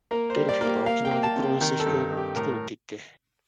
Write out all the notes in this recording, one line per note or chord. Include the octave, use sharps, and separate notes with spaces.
A#3 A#4
C5
G3
D5
A#3
G4
A#3 F5
G5
A#3
A5
C3
G5
D#3 A#4
A4
G2
D#3
G4
A2 A#4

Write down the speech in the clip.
デルフィンが沖縄にプロレス引く作るって言って、